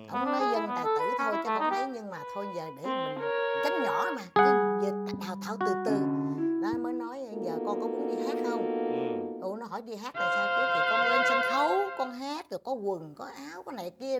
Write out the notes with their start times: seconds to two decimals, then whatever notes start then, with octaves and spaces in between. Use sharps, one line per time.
0.14 B3
0.26 D4
0.40 G#4
0.55 E4
0.67 B3
0.84 A4
0.99 B4
1.19 C#4
1.32 E4
1.47 A3
1.60 D#4
1.71 G4
2.14 B4
2.85 C4
3.19 A#4 C#5
4.36 G3 G#4 F#5
5.61 F#4
5.87 D3 C#4 D#5
6.38 E4
7.32 A#3 B3 D#4 F4 F#4 A4
10.15 C5 F5